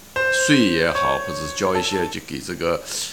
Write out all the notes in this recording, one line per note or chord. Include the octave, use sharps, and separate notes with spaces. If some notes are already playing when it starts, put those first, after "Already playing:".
C5
C#5
A4